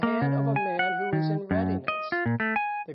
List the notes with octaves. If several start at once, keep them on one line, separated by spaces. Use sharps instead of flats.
A#3
C#3
G#5
F#5
D#3
F#2
D#5
F4
A#2
A3
G#5